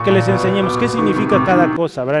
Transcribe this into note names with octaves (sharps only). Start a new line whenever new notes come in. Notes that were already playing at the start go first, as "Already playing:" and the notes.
Already playing: A#2 C#6
A#2
B2
B2
B2 D6
B2
D#3 C#6
C3
D6
C3 C#6
D#3